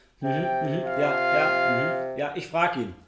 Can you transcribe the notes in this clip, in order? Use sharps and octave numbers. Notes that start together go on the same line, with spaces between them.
C3 G5
F4 F5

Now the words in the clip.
mhm, mhm, ja, ja, mhm, ja, ich frage ihn.